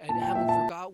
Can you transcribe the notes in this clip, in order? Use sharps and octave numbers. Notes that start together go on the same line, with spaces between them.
A#2 A5
G5
A#2 E5
A5